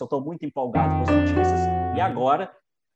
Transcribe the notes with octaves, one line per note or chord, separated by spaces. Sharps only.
F2 D#3
F2 D4
F#4